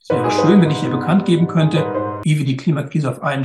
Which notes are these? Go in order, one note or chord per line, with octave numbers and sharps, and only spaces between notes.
G#2 B4
G#4
G3
B4
G#2
G#2
B3
G3
G3
G#2
G3 G#4
G#2 B4
G#2 C5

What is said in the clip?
Es wäre schön, wenn ich hier bekannt geben könnte, wie wir die Klimakrise auf einen